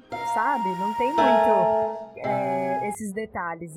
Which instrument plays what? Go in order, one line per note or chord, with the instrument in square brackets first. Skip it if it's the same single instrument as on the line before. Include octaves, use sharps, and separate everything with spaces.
[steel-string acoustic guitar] F5 [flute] A#5
[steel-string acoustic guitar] A3 A#4 G#5
[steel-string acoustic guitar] C3 [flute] G#5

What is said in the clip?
sabe, não tem muito é, esses detalhes.